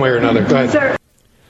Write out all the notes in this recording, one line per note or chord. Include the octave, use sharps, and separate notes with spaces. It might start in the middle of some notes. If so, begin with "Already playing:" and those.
C#4
A#3
G3
B3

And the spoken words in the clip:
way or another. Go ahead. Sir.